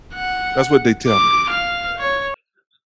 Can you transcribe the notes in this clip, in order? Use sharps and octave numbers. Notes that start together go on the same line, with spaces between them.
F#5
D6
F5
C#5